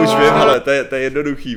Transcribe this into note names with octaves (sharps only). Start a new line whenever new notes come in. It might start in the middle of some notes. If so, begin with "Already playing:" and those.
Already playing: A3
C#3
D#2
A3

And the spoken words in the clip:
Už vím, hele, to je, to je jednoduchý.